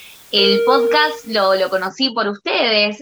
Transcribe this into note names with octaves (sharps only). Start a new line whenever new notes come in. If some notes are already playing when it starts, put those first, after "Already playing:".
A#4